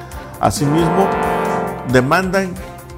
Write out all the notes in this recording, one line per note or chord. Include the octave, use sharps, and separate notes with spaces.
B1 D3 F3 G3 A3 A#3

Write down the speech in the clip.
Asimismo, demandan